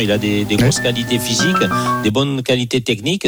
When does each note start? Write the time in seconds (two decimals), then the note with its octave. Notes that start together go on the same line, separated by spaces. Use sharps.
0.13 B2
0.45 G3
0.76 B2 A6
1.07 B2
1.39 F#3 G6
1.54 E6
1.71 B2 D6
1.86 C#6